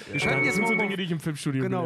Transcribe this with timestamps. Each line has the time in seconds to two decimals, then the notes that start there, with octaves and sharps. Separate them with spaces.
0.14 D7
0.22 D3 F#3 C#7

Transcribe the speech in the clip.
Wir schalten Das jetzt sind mal so um auf- Dinge, die ich im Filmstudio Genau,